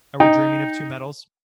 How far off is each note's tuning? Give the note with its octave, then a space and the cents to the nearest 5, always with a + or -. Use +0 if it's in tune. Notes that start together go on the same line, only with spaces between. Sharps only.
D#4 +0 G5 +10